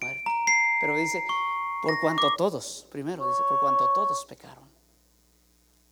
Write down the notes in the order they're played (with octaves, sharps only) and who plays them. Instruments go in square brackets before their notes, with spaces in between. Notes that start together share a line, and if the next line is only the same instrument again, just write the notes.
[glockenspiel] D7
A#5
C7
C#6
A#6
D6
[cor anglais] C#5